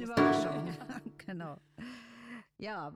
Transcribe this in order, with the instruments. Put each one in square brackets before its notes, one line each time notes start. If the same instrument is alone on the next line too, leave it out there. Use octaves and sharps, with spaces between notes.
[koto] D3 D4 E4 F#4 A#4